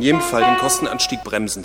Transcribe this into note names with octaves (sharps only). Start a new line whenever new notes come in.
F4
F#4